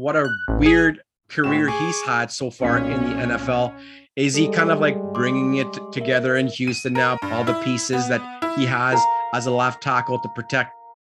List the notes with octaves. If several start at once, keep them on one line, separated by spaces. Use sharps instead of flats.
F#6
A1
G#4
A2 G#3 C4 F#4 E7
G#4 G#5 C#6 D6
B1 A#2 C#4 B6
G3 G#3 A4
C6 D6
A#4 E5
D#7
A#4
G2
E4
B3
E4
A#4 F5 A#5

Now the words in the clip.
What a weird career he's had so far in the NFL. Is he kind of like bringing it together in Houston now? All the pieces that he has as a left tackle to protect.